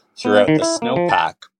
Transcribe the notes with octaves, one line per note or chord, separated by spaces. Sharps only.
B3
D#3
E4
A#3
F3
A5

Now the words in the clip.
throughout the snowpack